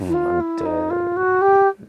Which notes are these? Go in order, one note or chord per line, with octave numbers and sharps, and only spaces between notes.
E4
F4
E4
D#4
F4
F#4
G4